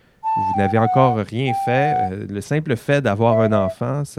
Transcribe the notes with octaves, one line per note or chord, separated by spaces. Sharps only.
A5
G5
G5
F#5
G5
F#5
E5
E5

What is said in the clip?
Vous n'avez encore rien fait. Euh, le simple fait d'avoir un enfant,